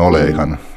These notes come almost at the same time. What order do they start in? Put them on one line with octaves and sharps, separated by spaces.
G4 A#3 D#3 D4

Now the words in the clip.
ole ihan